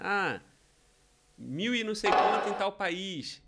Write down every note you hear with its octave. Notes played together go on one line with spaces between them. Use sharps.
G#3
F#3
G3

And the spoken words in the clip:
Ah, mil e não sei quanto em tal país.